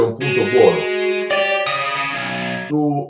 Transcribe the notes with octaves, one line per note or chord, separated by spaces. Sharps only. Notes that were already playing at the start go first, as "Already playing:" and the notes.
G#3 F#4
G4 C#5 D5
C#3 D#6
C#3 G#6
B1